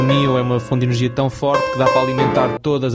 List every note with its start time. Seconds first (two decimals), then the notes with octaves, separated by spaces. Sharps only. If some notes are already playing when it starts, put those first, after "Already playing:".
Already playing: D#3 G#3 C#4 E4 B4 C5
0.09 C#5
1.54 C5
1.86 C5
2.18 D3 F3 G#3 A4
2.35 D5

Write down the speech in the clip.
o Neo é uma fonte de energia tão forte que dá para alimentar todas